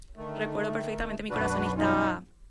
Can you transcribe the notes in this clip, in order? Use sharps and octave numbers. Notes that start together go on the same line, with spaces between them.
D3 D#3 A3
B1 F#2 D4 F#4 B4
B2 C#4 D#4 F4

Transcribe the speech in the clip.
recuerdo perfectamente, mi corazón estaba